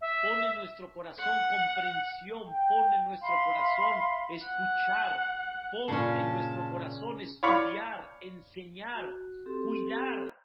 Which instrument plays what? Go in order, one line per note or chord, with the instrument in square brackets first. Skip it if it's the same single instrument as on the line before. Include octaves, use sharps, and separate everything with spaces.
[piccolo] E5
[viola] F#5
[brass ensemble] G5
[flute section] E5 F5 B5 C6
[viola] F#5
[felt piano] G2 A#2 [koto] C#3 C#4 [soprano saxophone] A5
[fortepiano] C#5 D5 F5 B5 C#6 D6
[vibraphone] F#4
C4 G4 A4